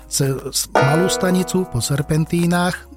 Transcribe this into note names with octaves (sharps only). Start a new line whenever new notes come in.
E3 B3 A#4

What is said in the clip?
cez malú stanicu po serpentínach,